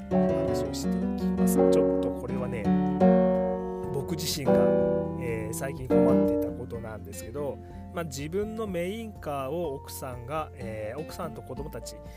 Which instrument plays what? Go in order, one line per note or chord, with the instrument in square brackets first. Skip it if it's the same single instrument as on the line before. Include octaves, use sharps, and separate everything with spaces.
[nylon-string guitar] D3 F#3 [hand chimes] F#4 C#5 E5 G5
[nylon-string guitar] C#3 E3
B2 D3
C#3
F#3 A#3
G3 B3
F#3 A#3
F#3 A#3
[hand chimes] C#4 F#4 A#4 C#5 G5
[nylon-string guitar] E3 G3
D3 F#3
[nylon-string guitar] F#3 A#3 [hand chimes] F#4 A#4 C#5 F#5
[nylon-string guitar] E3 G3 [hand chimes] B3 F#4 B4 D5 G5
[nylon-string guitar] F#3 A#3 [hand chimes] D4 A#4 D5
[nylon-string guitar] E3 G3